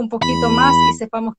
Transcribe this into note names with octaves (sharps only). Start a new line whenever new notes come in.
E2 B5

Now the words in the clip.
un poquito más y sepamos